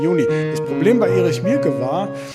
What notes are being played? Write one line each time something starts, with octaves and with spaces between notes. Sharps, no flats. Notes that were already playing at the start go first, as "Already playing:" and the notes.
Already playing: A#4
D#3
C#3
B2
C#3 C#5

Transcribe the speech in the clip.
Juni. Das Problem bei Erich Mielke war,